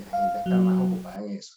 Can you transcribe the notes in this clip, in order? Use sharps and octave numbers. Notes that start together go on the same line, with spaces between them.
F5
F#3